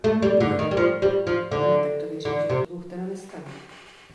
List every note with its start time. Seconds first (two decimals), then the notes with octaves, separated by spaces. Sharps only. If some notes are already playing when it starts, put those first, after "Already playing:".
0.04 A3
0.22 G3
0.40 D3
0.59 D#3
0.71 G3
0.77 F3
1.02 G3
1.27 F3
1.51 D3
2.25 D3
2.50 C3